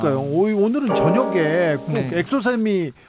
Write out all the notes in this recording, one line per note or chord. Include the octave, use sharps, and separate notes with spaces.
G#3 C#4 G4 A#4 C#5 D5